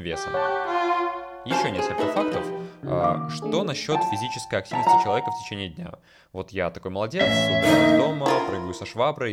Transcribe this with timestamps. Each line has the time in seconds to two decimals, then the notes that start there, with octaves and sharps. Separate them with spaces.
0.14 G4
0.67 F4
1.51 C#4 F#4 C5 F5 A5 C6
1.76 G#4 C5
1.98 A3 D#4 B4 E5
2.16 D#4 B4
2.32 F3 G4
2.83 C#3 D#4 F#4
3.01 D#3 A#3 F5 D6
3.42 A3 D4 G#4
3.92 G5 A5
4.71 E5 A5 A#5
4.86 F#5 A#5
7.21 A1 C#4 E5
7.64 D3 A#3 D#4
8.26 E4 F4 A#4